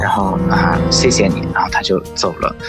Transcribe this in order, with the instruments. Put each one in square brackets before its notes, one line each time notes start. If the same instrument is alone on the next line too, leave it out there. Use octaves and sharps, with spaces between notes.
[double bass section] A1 E2 E3 F#3 C4